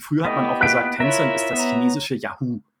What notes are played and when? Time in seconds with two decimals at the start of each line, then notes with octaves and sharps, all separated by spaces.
0.25 A3 B3 E4 G4 D#5
0.61 F4 F#6 B6 D7
1.00 E4 F4 A#4 C#5 E5
1.53 B3 C#5 A#5